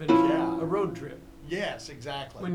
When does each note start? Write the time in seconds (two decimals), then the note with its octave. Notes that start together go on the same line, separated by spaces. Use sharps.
0.08 F3 C#4 E4 B4